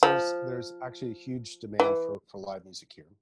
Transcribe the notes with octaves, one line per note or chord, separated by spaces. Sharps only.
F3
E3